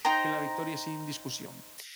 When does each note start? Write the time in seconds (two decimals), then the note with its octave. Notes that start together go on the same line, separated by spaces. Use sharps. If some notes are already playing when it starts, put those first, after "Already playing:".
0.05 D#4 C5 G5 A#5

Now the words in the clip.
que la victoria es sin discusión.